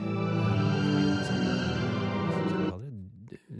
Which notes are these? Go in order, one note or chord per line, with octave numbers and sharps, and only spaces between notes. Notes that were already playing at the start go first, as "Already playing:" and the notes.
Already playing: A2 E3 G3 D6 E6
E6 F#6
G2 D3 G3 F6 G6
E2 B2 F#3
E6 F#6
G#2 E3 G3 C6 D6
A#5 C6
F#2 D#3 F#3 E6 F#6